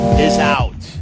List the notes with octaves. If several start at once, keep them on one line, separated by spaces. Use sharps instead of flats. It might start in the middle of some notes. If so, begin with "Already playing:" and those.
Already playing: A#2 G3 A#3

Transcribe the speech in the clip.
is out